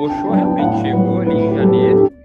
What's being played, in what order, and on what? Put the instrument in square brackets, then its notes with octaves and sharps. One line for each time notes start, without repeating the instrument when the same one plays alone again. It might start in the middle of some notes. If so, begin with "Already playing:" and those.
Already playing: [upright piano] D3 A5
G5
F#3 B3 D4 A5
G5
A2 F#5
F#3 B3 B4
A2 B4
G4
F#3 B3 A4
G4
D3 A4